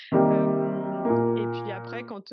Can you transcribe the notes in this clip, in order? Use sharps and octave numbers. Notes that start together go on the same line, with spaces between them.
C3 D#3 G3 A#3
A#2 A#3